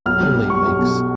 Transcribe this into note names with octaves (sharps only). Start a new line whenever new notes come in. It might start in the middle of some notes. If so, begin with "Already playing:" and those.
B1 F6
G3
G3
G3 C#6
B1
B2